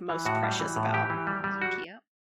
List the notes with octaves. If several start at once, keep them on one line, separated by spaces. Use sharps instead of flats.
E3
A2 F#4
G3
E3
A2
E3 G4
E3
G3
G3
F#4